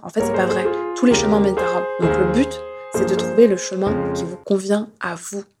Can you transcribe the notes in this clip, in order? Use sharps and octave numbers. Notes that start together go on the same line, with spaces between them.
G#2 G3 A#3 A#4 C#5
G#4 C5
G#4 C5
F4 G#4
D#2 C#3 G#3 G4 A#4
G#4 C5
D#2 D#3 G#3 G#4 C5
G2 F3 A#3 G#4 C5
G#4 C5
F2 C#3 F3 G#3